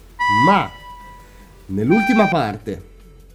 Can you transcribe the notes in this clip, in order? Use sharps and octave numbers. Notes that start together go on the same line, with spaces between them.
B5
G5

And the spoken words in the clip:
ma nell'ultima parte,